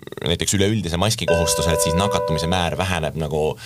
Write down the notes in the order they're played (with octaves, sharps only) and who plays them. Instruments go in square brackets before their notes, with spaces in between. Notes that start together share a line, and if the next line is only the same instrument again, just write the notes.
[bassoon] B4 [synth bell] D5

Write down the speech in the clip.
näiteks üleüldise maskikohustuse, et siis nakatumise määr väheneb nagu